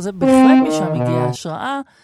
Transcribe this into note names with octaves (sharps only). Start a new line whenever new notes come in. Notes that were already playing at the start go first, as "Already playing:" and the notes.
C4
D#3
B2